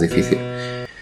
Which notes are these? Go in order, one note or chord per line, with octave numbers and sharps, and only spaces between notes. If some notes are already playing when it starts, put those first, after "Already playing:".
B2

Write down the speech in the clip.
difícil.